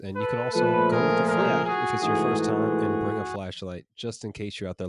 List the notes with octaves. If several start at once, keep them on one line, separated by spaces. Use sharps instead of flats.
A4 B4
A#2 F3 A3 A4 B4
G#4 A#4
G#4 A#4
F#4 G#4
G#2 E3 A3 F#4 G#4
F#4 G#4